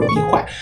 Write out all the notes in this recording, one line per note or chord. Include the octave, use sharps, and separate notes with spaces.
D5
C#6
G#4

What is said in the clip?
容易坏，